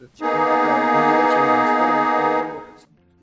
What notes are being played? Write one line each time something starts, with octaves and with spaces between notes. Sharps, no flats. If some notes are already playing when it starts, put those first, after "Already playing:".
A#3 B3 D#4 G#4